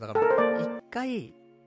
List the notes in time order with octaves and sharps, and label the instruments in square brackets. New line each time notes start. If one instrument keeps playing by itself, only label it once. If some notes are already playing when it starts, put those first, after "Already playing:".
[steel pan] A4
A#4
C5
A#3 D5